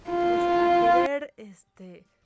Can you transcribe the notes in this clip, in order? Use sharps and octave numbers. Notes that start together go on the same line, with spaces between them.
F4